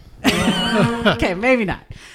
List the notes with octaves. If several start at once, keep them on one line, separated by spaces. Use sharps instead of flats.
G#3
F3
F#3
D3
A#3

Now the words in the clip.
okay, maybe not.